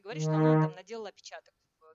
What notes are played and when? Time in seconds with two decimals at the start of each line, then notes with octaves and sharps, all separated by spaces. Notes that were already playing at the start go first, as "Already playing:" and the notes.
0.14 D#3